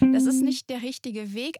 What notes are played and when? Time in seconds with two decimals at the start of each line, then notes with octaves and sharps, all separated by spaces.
0.02 C4